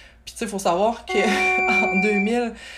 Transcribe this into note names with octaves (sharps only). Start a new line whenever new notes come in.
F#4 C7
D7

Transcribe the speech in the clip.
Puis, tu sais, il faut savoir qu'en 2000,